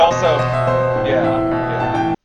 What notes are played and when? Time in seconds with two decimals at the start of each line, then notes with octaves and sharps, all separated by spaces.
0.03 C5
0.11 B2 D#5
0.24 C5
0.39 B2 D#5
0.54 E5
0.67 B2 C5
0.96 A2
1.10 E3
1.23 A2 E5
1.38 E3
1.51 B2
1.80 A2 A5
1.94 E3 G5